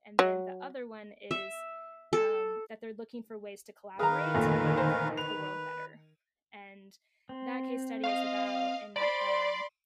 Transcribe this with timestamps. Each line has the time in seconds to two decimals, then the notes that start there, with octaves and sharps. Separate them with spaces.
0.19 F#3
1.31 E5
2.13 A4
3.99 D#3 G#4 A#4 B4 F5 A#5
4.34 F1 A#2 A3
4.77 C5
5.17 B4 F7
7.29 C4
8.04 D#5 F5
8.96 C5 D5 B5 C6